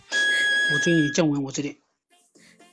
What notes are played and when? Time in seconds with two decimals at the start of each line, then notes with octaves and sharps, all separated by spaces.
0.13 G#6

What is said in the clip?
我最近降温，我这里。